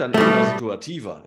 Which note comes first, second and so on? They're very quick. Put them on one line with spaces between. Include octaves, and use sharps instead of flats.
A3 B2 G3